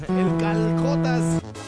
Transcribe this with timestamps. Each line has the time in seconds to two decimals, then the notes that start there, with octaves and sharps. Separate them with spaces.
0.09 F#3
0.27 E3